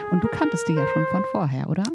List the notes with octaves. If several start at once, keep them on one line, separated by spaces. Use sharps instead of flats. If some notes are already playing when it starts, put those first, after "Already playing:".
Already playing: G#4
A#4
C5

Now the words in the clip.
Und du kanntest die ja schon von vorher, oder?